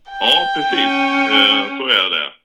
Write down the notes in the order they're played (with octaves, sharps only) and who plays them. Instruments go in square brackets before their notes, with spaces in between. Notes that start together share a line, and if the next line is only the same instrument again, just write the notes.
[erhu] G5
[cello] C#4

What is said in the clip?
Ja, precis. Eh, så är det.